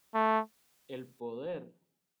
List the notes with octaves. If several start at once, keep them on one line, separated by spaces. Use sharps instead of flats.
A3